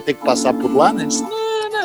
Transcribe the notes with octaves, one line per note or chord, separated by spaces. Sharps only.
A#3 C#4 D4 E4 A4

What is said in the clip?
ter que passar por lá, né, disse: não,